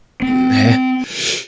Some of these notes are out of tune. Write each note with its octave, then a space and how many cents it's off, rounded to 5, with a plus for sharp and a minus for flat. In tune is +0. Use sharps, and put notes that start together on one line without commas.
C4 -25